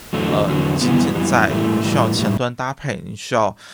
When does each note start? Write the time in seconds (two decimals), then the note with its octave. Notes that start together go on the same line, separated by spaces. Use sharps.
0.13 E2 D3 F#3 A3
0.48 E2 D3 F#3
0.81 F#2 E3 G3 B3
1.15 F#2 E3 G3
1.50 A2 E3 G3 A3
1.84 A2 E3 G3
2.19 A2 G3